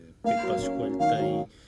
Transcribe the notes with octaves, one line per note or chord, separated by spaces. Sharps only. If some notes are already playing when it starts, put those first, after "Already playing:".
A#3 F5
F#3
C#4
C#4
D#3 F5
F#3